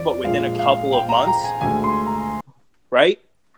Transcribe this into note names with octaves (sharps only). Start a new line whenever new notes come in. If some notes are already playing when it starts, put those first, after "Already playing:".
Already playing: F2 D5
A#1 A#2 G#3 F5
F5
G5
A#5
A#5
G#5
D2 D3 G#3 G#5
C6
A#5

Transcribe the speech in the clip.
but within a couple of months, right?